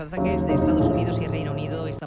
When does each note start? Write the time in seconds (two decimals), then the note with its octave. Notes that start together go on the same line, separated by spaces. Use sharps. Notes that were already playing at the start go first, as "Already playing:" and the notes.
0.17 D#2 C#3 F#3
0.49 F1 D#2 D3 F#3 D#4
0.80 A#1 A2 F3